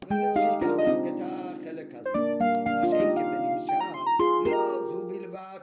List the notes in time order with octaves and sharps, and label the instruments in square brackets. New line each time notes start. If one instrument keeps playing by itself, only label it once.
[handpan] G#3 [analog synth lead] G5
[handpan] D#4 G4 [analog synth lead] F5
[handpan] D4 F4 [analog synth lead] A#4
[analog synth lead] D#5
[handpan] C4 D#4
[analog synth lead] C5
[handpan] A#3 D4 [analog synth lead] D5
[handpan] G3 A#3 [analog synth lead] F5
[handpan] A#3 D4 [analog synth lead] F5
[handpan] D4 F4
[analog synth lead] D#5
[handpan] D#4 G4
[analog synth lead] F5
G5
A#5
C6
A#5
[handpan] F4 G#4 [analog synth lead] C6
[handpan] G4 A#4 [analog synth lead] C6
[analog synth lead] A#5